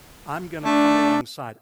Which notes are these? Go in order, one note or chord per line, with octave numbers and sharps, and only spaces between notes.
A3 D4